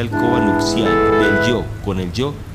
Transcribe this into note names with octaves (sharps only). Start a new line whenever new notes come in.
E3 G#3 B3 D4 E4
A4
A4
B4